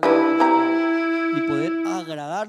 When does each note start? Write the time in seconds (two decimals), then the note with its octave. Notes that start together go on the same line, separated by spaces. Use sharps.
0.03 G3 D4 E4 B4
0.40 C4 G4 A#5